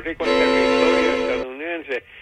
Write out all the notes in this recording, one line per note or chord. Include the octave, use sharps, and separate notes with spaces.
C4 F4 A4 B4 C#5